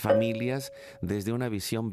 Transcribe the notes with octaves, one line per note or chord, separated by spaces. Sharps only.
C#5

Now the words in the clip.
familias desde una visión